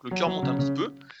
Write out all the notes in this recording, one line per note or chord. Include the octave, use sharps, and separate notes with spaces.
F#3
F#3
C#3
C#3